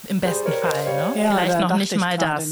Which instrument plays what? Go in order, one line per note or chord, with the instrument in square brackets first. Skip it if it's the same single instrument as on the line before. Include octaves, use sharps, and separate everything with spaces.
[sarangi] G3 [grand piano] G#4 C5
[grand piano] A#4 C#5
C5 D#5
[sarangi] G3 [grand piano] C#5 F5
[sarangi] G#3